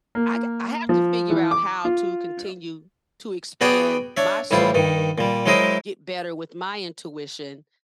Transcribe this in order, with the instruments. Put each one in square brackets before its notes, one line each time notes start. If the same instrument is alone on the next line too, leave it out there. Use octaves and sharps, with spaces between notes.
[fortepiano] A#3
F3
E3
D6
F4
[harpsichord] B3 F#4 G#4 D5 G5
D4 C#5 E5
A1 G3 E4 F4 C5
G2 D#3
A#2 G3
F#3 G#3 E4 A#4 C5 D#5